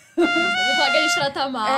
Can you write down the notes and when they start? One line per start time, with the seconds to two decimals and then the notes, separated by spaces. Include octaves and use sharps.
0.23 F5
0.55 F#5
0.87 F5